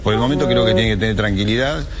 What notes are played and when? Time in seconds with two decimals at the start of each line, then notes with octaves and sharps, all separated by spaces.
0.11 G4
0.18 A#4
0.26 F#3